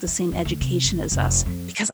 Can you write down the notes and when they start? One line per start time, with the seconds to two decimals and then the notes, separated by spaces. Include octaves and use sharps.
0.07 E3
0.32 E2
0.45 D2
0.61 C3
0.84 F#1
1.12 F1
1.46 F2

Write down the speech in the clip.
the same education as us because